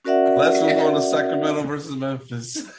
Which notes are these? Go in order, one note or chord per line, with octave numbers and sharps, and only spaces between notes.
C#4 F#4 A#4 D5 E5 F#5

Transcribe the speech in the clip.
Let's move on to Sacramento versus Memphis.